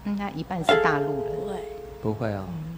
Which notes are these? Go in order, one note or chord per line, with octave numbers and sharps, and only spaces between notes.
G#4 A4 E5 F5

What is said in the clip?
嗯，他一半是大陆人，不会，不会哦，